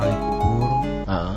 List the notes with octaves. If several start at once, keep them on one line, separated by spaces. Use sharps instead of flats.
C#3 G#3 C#4 E4 D5
E5
G#5
G#5
F#5
G#5
D3 G#3 D4